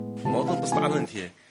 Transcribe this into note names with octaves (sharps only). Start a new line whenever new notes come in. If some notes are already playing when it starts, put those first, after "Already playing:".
Already playing: A2 G#3 B3
C3 E3 G#3 B3 E4 A5
F5
D3 F3 A3 G#5